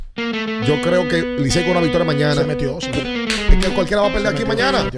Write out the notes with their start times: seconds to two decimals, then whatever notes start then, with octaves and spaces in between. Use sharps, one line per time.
0.18 A#3
0.33 A3
0.47 A3
0.62 B3
1.50 B3
2.83 C4
2.94 C4
3.05 B3
3.15 A#3
3.27 A3
3.38 G#3
3.49 F#3
3.60 G3
3.70 B3
4.04 C4
4.59 G3